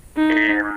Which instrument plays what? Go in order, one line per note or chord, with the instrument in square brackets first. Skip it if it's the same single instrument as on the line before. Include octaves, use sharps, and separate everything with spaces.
[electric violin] D#4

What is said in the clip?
eh,